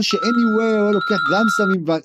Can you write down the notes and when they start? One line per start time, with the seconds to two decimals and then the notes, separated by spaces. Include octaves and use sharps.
0.11 E6
0.23 F6
0.35 E6
0.93 E6
1.01 F6
1.10 E6
1.18 F6
1.26 D#6
1.37 E6
1.48 F6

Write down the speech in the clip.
שאניווי הוא היה לוקח גרנדסטאמים